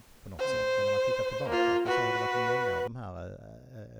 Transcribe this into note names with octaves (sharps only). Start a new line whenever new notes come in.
C5
A#3 F4
F#4 B4